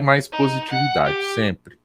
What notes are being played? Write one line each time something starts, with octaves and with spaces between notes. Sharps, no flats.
D#4
F#5
G4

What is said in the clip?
mais positividade, sempre,